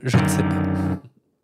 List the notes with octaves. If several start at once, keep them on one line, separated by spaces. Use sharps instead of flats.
F#2 D3 D#3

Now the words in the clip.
Je ne sais pas.